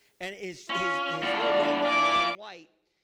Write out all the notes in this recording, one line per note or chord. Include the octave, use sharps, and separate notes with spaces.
C#4 F4
E2 A2 D4
E4 F4 D5 G#5 D6